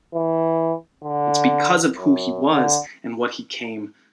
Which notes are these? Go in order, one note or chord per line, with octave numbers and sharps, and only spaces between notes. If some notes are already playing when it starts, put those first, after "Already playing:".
E3
D3
F#2
D3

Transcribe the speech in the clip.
It's because of who he was and what he came